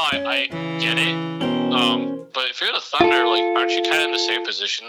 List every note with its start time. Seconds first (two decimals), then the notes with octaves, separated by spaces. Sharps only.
0.12 C#4
0.52 C#3 E3
1.41 B2 C#4 A#4 C5 G5
3.01 F4 A4